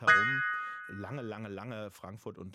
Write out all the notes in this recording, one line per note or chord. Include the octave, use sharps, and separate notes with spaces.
D#6 F#6 G#6 A#6 C7